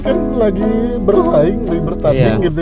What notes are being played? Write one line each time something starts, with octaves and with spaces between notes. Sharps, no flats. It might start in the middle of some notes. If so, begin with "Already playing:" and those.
G#3 B3 E4
G#3 B3 E4
G#3 B3 E4
G#3 B3 E4
C#3 G3 A#3 C#4 E4